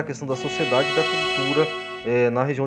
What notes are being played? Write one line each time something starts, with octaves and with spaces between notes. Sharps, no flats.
F#4 E5